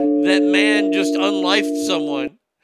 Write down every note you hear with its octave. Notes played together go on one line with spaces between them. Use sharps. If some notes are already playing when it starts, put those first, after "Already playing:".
Already playing: D4 A4 C#5 F5
D4 A4 C#5 F5
D4 F4 A#4 E5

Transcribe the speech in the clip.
that man just unlifed someone.